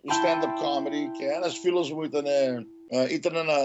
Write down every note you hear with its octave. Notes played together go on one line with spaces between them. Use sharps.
E4 E5 G5 A5 B5 C6